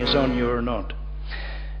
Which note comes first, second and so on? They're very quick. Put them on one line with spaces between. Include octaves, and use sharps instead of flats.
C#3 B3 F#2